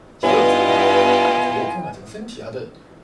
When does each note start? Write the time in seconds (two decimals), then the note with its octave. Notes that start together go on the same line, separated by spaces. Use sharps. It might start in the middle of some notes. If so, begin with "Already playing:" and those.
0.23 G2 B3 E4 F4 D#5 G#5